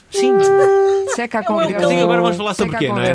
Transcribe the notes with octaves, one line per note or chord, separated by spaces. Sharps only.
G4
F3